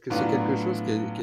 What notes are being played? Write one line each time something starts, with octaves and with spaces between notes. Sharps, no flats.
A2 F#3 B3 D4 F4